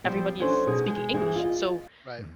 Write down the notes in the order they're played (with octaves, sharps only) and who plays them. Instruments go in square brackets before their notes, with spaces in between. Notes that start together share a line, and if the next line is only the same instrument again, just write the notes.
[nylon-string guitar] F3 G3 C4
F#3 C#4 D4 A4 C5
B2 D#4 G#4
G#3
G2 E3 C4 G#4
F4 D#5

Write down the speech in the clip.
Everybody is speaking English. So Right.